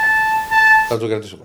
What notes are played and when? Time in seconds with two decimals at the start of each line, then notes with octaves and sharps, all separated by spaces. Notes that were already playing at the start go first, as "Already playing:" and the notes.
Already playing: A5
0.51 A5